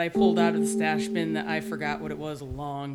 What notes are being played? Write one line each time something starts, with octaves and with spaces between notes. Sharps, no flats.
A3 G4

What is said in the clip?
I pulled out of the stash bin that I forgot what it was a long